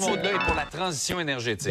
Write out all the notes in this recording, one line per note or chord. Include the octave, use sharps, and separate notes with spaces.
B1 F#5
F#5
B2 F#3 C#4
A5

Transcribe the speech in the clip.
ce monde-là est pour la transition énergétique.